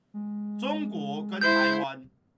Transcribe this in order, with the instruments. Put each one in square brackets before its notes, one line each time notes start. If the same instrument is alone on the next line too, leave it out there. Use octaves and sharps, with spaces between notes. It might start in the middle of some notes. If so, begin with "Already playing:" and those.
[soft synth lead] G#3
[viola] E4 C5 [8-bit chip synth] G6